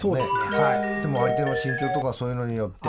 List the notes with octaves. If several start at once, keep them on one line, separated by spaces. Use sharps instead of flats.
G4 B5
F#6
F6
A#4 D#5 F#5
F#6
G4 A#6
A#4 D#5 F#5
A#4 A6
A6
G#6
C#5 F#5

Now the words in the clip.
そうですね。はい。でも相手の身長とかそういうのによって。